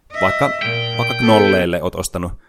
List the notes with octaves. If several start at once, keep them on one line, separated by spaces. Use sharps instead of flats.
D#5 E5
A#2 G5
B3 A4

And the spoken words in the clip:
vaikka, vaikka Gnolleille olet ostanut